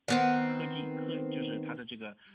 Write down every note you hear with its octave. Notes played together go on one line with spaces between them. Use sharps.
D#3 B3 C4